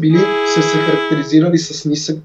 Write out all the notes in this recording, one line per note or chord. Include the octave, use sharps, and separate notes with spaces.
E4 G#4